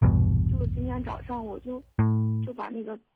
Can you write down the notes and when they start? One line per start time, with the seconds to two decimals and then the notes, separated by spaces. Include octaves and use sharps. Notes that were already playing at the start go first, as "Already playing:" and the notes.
0.02 A#1 E2 G2 B2
1.99 A2